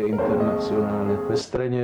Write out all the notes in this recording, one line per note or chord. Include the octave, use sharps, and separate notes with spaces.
A#4
F1 D#2 D#3 G#3 C5
D#5
G#4